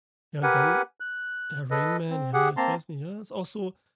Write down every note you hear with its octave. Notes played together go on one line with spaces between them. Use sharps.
G4 A#4 B4 F#5 G#5
F#6
A4 B4 D#5
C4
G4 G#4 F#5
A#3 C4 A5 A#5 C6